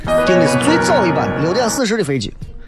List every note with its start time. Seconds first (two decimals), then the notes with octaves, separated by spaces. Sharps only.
0.07 E2 D#5
0.18 B4
0.27 C#5
0.35 B2
0.47 B4
0.61 F#1
0.68 A#4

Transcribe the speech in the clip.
订的是最早一班的六点四十的飞机，